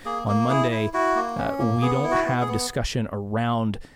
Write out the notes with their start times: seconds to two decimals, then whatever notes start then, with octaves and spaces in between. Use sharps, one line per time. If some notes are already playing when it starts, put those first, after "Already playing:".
0.05 A#3 G#4
0.28 A#3
0.49 E4 G#4
0.71 E4
0.93 E4 F#4
1.16 A#3
1.38 C#4
1.59 A#3
1.82 B3 G#4
2.04 E4
2.11 F#4
2.26 B3
2.41 G#4
2.48 B3